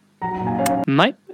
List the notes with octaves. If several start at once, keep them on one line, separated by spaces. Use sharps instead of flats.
F#3 F#5 A#5
F#5 A#5
A#2
F5 G#5
C#4 C#5 F5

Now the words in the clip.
Nej.